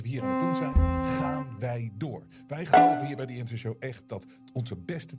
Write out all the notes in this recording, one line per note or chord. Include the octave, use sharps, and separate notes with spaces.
C4
E2 C4
D4 E5 F#5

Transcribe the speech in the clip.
we hier aan het doen zijn, gaan wij door. Wij geloven hier bij de Intershow echt dat onze beste